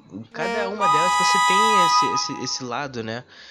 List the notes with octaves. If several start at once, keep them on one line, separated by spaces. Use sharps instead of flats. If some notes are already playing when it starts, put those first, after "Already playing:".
A#3
G#5 B5 D#6